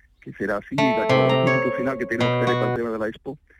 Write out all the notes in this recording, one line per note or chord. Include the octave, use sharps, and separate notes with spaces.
A3
C3
A#5
C#5
B2
F#4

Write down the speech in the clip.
que será así. Y la colaboración institucional que tenemos que tener para el tema de la Expo